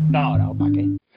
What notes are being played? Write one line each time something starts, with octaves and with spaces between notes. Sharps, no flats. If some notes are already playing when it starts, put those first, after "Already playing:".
Already playing: D#3
C4
G#2
D4